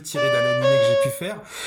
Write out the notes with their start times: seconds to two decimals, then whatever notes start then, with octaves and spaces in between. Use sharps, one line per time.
0.16 D5
0.62 C#5